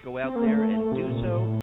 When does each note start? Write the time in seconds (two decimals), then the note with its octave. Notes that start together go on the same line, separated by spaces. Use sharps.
0.24 C4
0.36 A#3
0.46 A3
0.92 C3
1.09 A#2
1.25 A2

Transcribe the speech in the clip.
go out there and do so.